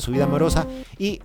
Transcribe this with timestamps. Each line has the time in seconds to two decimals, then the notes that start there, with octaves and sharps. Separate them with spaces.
0.13 G2 F3 C4 G#4